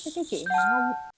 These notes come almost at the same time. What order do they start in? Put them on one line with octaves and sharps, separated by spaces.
G6 F#5 A5 F6